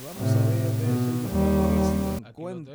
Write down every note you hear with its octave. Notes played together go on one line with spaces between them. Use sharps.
A2 C3
B2
D#2 G3